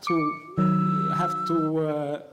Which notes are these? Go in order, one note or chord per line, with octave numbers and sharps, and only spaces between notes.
D6 C#7
D#3 F#3 E6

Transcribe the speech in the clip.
to, have to uh,